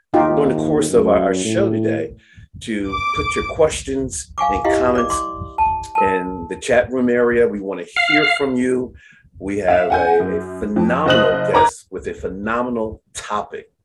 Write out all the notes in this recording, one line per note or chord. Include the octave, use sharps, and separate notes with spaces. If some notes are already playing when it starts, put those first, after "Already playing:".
D#2 D#4 F4 G4
F#2
A2
D6
F5 G#5 C#6 D6
E4 G4 D#5 F5
D5 D6
C6 D6
A5
A#4 A5
F5
E5 F5
F#5 G#5 G6
F#2
F2
F#1 C5 D#5 D#6 F#6 F#7
B4 A#5 D6 G#6